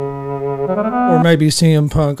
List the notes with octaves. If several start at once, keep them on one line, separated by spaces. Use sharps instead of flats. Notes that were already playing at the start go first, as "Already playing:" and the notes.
Already playing: C#3
F#3
G#3
A3
B3